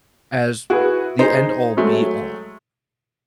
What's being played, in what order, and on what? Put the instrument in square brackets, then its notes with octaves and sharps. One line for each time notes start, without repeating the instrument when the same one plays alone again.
[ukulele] E4 [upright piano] F#4 G#4 B4
[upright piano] D#4 G#4 [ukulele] C5
[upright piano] F#3 G#3 A3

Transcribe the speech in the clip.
as the end all be all,